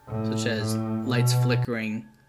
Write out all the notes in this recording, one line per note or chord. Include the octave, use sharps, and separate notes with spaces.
A2
A2
B2